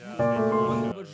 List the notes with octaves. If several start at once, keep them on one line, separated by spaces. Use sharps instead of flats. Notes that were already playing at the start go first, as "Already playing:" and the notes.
A#2 D5
A3
A3 C6
A#2